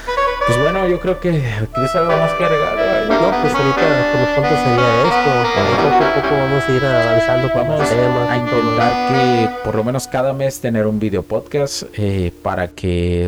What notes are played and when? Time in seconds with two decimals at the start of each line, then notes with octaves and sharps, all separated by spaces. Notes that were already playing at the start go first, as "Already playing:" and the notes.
0.08 B4
0.17 C#5
0.27 B4
0.41 D5
1.75 E5
2.09 G4 B4 D5
2.43 D5
2.76 E4
3.10 D3 G3 A#3
3.32 B3
3.44 B3
3.54 C#4
3.77 G3 B3 D4
4.43 B3
4.78 C#4
5.04 A#3
5.11 B3
5.44 A#3
5.57 E4
5.64 D4
5.71 C#4
5.78 E3 G3 B3
5.91 F#4
6.00 G3 C#4 E4
6.23 G3 C#4 E4
7.79 G3 B3 D4
8.46 D4
8.80 B3
9.13 B3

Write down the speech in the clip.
pues bueno, yo creo que tienes algo más que agregar o algo. No, pues ahorita por lo pronto sería esto. Pues Ahí poco a poco vamos a ir avanzando con vamos temas. A intentar que por lo menos cada mes tener un video podcast eh, para que